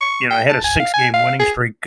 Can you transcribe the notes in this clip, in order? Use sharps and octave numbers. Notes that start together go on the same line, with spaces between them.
C#6
G5
A5
G#5
F5
G#5
F5
G#4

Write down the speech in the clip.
You know, they had a six game winning streak